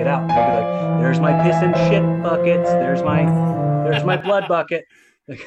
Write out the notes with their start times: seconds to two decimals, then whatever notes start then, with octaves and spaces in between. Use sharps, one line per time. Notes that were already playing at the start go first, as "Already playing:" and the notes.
Already playing: E3 C5 E5
0.29 G#5
0.36 F3 D5 F5
0.82 E3
1.27 E5 G#5
1.38 E5 G#5
1.50 E5 G#5
1.61 E5 G#5
1.73 E3 C5 E5
2.18 F3
2.64 D5 F5
3.10 E3
3.56 D3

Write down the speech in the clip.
it out and he'll be like there's my piss and shit buckets there's my there's my blood bucket